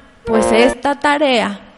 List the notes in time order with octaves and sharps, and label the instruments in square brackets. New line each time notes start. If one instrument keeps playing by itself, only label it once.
[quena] A#4
[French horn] A#2 [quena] C5
[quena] D5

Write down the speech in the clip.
pues esta tarea